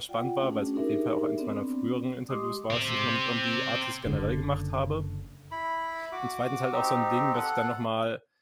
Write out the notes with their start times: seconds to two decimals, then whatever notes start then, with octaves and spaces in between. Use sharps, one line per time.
0.09 F4 D5 F#5 G5
0.40 A3 C#4 D4 F#4 G#4
0.74 D4 D#4 G4 G#4 A#4 E5
1.38 B3 C4 D4 D5
2.29 G#3 G4 D#5 C6 D6 D#6
2.70 C4 G4
4.05 F#1 D3
5.51 E4 B5
6.12 F#4 D6
6.73 C4 D#4 G4
7.34 A4 F#5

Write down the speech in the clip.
spannend war, weil es auf jeden Fall auch eines meiner früheren Interviews war, die ich Mhm. mal mit irgendwie Artists generell gemacht habe. Und zweitens halt auch so ein Ding, was ich dann nochmal,